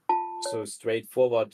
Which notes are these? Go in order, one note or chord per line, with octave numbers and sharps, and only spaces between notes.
F4 A5
C#5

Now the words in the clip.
so straightforward.